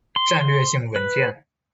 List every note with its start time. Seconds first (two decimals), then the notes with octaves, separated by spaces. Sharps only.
0.16 C6
0.41 C6
0.96 B4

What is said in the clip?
战略性稳健，